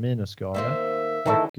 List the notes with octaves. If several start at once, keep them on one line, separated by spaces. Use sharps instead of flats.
D#3 A#3 C4 E5
D#3 E3 A3 D#4 E4 A4